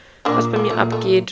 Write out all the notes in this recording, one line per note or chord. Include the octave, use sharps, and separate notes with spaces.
A#2 A#3 D4
A#3
A#2 A3
A3